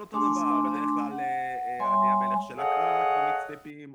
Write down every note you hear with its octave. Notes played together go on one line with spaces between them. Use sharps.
A3 D4 G#5 C6 D6
F#5
G3 C#5 E5 G#5 C6
G#4 A4 C#5 D#5 F5 F#5